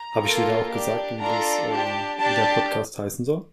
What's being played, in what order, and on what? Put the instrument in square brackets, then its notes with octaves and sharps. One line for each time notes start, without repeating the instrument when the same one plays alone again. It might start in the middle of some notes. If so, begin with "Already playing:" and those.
Already playing: [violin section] A#5
A#3 F4 A4
D4 G4
D4 F4 A4 A#5
D4 G4 A5
D4 G4 A5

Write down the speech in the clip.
Habe ich dir da auch gesagt, wie das, äh, wie der Podcast heißen soll?